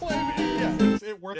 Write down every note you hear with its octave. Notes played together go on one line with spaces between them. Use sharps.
C#4 D4 A#5
B3 D#4 E4 G4
D#2 F#3
G3 G#3 C4 A4